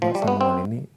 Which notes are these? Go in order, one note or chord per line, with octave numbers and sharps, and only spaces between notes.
F3
G3
A3
B3
C4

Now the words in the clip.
Pak Samuel ini